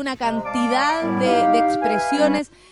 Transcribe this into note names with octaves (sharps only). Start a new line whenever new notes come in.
C3 G#3
D5 F5 A5 D6
F#2 A2 G3 B3 E4
D#4 G4 F5
B4 E5 F5 G#5
G3 C#4 C#5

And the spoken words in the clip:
una cantidad de expresiones,